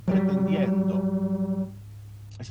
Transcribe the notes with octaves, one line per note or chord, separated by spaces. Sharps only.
F#3 G3